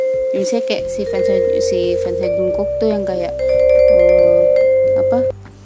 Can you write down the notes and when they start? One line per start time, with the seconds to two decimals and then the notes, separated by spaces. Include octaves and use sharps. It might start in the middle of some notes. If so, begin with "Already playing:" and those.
Already playing: C5
1.06 A#4
1.15 C5
1.26 A#4
2.23 D5
3.39 C5
3.49 D5
3.60 C5
3.69 D5
3.79 C5
3.88 D5
3.99 C5
4.09 D5
4.19 C5
4.56 C5